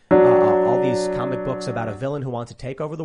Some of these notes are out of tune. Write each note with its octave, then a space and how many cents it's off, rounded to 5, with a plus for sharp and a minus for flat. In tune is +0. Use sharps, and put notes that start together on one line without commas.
F#3 +0 D4 +0